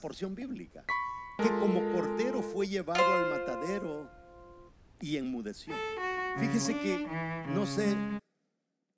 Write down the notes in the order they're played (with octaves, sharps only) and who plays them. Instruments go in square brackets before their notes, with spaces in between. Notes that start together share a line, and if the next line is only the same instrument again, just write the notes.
[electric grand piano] B5 C#6 B6
[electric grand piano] G#3 A#4 [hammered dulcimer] F4 A4
[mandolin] F4 C5
[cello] A4
F#4
C#3
D4
E3
C#3
G#3